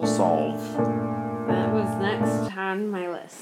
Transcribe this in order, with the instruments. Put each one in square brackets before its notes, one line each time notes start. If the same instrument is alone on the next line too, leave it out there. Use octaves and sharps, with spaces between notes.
[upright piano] A#2 A3 D4
A#2 A3 D4
A#2 A3 D4
A#2 A3 D4